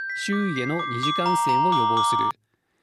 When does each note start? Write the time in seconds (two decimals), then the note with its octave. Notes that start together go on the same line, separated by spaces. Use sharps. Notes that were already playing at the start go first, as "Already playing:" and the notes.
Already playing: G6
0.10 B6
0.33 D6
0.56 C7
0.79 D6
1.03 D6
1.26 A#5
1.49 A#5
1.72 D6
1.97 D6